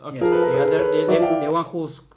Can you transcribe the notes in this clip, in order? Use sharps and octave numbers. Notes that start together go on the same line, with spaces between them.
F3 G#4 A#4
A4 B4
G#4 A#4
G#4 A#4
A4 B4
B4 C#5
F#3 D5 E5
F3
F5 G5
E3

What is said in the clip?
Okay, Yes, the other the, the, the one who's